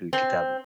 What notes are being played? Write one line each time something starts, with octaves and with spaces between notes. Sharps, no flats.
C4